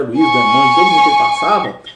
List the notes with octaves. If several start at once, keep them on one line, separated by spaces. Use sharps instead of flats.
G#5 C#6